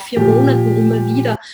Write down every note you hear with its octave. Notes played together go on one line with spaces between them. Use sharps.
A#2 F3 G4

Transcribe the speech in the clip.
vier Monaten immer wieder,